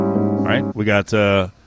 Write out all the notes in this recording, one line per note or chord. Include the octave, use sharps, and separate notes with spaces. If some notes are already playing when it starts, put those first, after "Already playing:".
Already playing: G#2 G3 C#4 E4
G#2
C#4